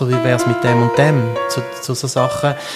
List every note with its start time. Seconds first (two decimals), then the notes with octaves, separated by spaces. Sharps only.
0.12 E4
0.39 F4
0.67 A#4
0.94 B4
1.36 C#5
2.17 D5